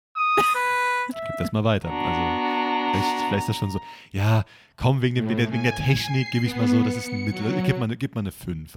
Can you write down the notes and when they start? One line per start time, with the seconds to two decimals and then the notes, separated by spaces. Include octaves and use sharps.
0.16 D#6
0.55 B4
1.15 E5
1.87 B3 D4 F#4 A#5
5.15 A2
5.49 G#5
6.03 C7
6.43 B3
6.82 C#7
7.30 F#3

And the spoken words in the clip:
Ich gebe das mal weiter. Also, vielleicht, vielleicht ist das schon so, ja, komm, wegen, dem, wegen, der, wegen der Technik gebe ich mal so, das ist ein Mittel. Ich gebe mal, eine- gib mal eine 5.